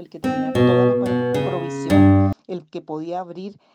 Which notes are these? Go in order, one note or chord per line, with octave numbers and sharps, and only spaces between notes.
C4
B2
B2
C#3
G2